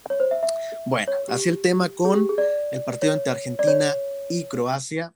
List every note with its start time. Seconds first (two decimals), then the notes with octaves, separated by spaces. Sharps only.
0.10 C#5
0.20 C5
0.31 E5
0.43 E5
1.08 C#5
1.29 G4
2.05 G#4
2.14 G4
2.29 G#4
2.38 D5
3.02 C#5
3.59 D5
3.67 C#5